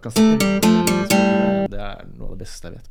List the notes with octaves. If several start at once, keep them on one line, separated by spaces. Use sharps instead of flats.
C3 A3
G3
F3 A3
G3
A2 G3